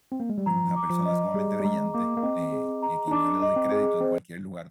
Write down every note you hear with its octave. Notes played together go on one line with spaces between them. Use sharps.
C4
A#3
G#3
G3
F3 A#5
D6
F3
D#5
G3 G#4
G3
G#3 A#5
A#3 D6
A#3
C4 D#5
G#4
A#5
D#4
D4 D6
D#5
C4
G#4
C4 C5